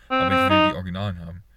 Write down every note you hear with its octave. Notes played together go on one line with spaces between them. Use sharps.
C4
C4
D#4